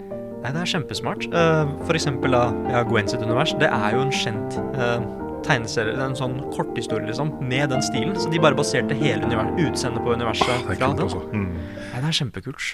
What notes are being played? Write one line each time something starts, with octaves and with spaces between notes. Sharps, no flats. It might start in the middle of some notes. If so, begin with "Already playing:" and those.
Already playing: G3
A#2 D5
A#3
D5
A#2
A#3 A#4
A#2 A4
A#3 F4
A4
F2 G4
F2
F2
D3 F4
F2 F4
A3 F4
A2 G4
G3
D#4
D#4 F4
G3
A2
G3 G4
G3
C3
C2 A4
G3
C2
D#2 A#4
C5
D3
A#4
D3
D#2 C5
D5
D3 C5
D#2
G4
D#2 A4
F4
A#3 G4
D#3 D#5
A#3
D#2
D#3
A2 F5
A2 A4
F3 A#4
A2 C5
A3
A2
D#3 F4
F2 F4
A#3 G4
D#3 F4
A#3 F4
G4
F2
D#4 F4
G4
A#2 F4
G3
D#4 G4
A#3
A#2
G2
D4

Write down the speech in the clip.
Nei, det er kjempesmart. Uh, for eksempel da, ja, Gwen sitt univers. Det er jo en kjent uh, tegneserie, en sånn korthistorie, liksom, med den stilen. Så de bare baserte hele univers, utseendet på universet Ah, det er fra kult, den. altså. Mm. Nei, det er kjempekult.